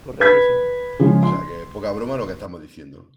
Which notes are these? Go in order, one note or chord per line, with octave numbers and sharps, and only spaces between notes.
B4 G#6 B6
C#3 F3 G#3
C6